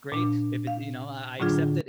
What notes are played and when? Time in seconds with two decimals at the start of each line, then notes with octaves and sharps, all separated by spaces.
0.12 A#2 D4
0.67 F5
1.40 A2 D3 F#3 D4 F4 G#4